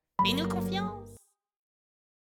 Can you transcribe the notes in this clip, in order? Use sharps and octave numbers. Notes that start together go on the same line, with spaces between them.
G1 F#3 A#3 B5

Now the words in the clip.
Fais-nous confiance.